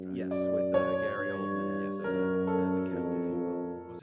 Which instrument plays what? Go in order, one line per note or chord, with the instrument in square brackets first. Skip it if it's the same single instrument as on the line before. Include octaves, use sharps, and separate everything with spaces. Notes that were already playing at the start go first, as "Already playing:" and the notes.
Already playing: [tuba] F#2
[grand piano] D5
C#5
[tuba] G2
[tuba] F#2 [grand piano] A#4
[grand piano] A4
[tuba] F2
F2